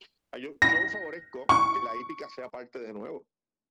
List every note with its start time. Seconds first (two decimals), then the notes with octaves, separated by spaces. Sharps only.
0.62 A#6
1.49 C#6